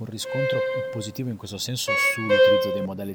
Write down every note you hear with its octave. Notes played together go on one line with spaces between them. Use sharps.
C5
C#5
C5